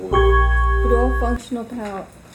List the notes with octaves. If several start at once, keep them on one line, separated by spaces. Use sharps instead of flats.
A#1 G4 C#6 G#6